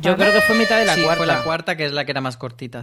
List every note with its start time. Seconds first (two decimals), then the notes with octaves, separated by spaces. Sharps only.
0.20 D#5
0.51 D5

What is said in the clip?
Yo creo que fue mitad de la sí, cuarta. Fue la cuarta que es la que era más cortita.